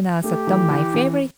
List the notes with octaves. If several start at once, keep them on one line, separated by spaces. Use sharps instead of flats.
A3 G4
E3
E3
E3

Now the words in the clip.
나왔었던 My Favorite